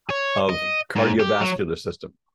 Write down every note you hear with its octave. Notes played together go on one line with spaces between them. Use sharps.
C#5
D#5
G#2
G4
F#3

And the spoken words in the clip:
of cardiovascular system